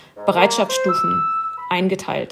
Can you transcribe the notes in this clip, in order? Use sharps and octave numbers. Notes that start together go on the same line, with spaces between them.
G#2
A#3
C5
E6
B5